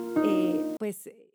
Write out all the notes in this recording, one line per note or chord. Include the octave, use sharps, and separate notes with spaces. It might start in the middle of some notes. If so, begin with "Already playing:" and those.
Already playing: A#3 F4
D#4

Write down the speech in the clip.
eh, pues